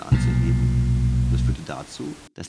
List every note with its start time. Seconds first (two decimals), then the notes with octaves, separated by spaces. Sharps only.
0.11 B1 A#2 D3 F3